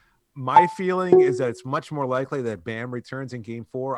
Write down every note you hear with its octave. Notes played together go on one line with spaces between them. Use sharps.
A5
F#4